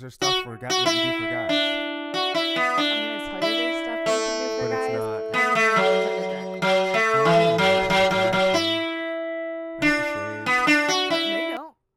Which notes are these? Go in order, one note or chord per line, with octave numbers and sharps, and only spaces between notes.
F#4
F#4
E4
D4
F#4
E4
B3
D4
E4
A3
B3
A3
F#3
F#3
A3
E3
F#3
F#3
F#3
F#3
E4
D4
B3
D4
F#4
E4